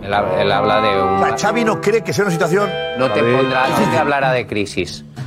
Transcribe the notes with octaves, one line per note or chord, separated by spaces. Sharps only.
F#2
C4
G4
E3
A4 G5
B4 E5 G5 A6
C5 D#5
A#3 D#4 A#4 G5 A5 B5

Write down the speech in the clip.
Él, él habla de un o sea. Xavi no cree que sea una situación... No te Xavi- pondrá, no te hablará de crisis.